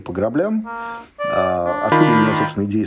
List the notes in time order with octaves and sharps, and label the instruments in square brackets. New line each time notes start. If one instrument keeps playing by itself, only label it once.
[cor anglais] A#3
D5
D4
[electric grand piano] D#3 F4 B5